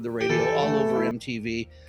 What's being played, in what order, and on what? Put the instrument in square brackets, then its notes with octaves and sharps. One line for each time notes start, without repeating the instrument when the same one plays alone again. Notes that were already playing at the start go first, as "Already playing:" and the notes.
[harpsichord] G4
[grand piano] E3 [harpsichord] A4
[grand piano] A3
E4